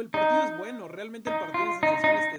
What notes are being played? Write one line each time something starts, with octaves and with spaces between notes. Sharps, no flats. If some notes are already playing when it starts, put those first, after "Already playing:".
D#4
D#4
F4
D#4
D#4